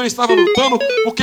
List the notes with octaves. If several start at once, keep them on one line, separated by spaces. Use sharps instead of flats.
F#4
F4
G#4
F#5
F5
C#5
B4
A4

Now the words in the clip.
ele estava lutando, porque